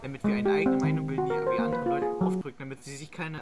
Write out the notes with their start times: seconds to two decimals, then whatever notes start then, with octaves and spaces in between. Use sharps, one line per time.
0.24 G#3
0.46 G4
0.66 C4
0.83 D#3
1.18 F#4
1.30 A#4
1.47 C5
1.58 A#3
1.73 B4
1.86 F4
2.02 G#4
2.21 F#3